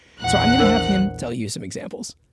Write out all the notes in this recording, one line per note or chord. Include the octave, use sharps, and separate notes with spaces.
A#1 E2 F#5 F#6
D4 A#4 C5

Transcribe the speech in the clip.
So I'm going to have him tell you some examples.